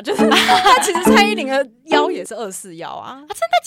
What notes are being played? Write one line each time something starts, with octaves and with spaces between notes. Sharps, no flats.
A3 D4 A4 G#5
F#5
G#5
B5
A3 D4 A4 A5
D4 F#4 A4 G#5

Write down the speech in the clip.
就是她其实蔡依林的腰也是二四腰啊，啊，真的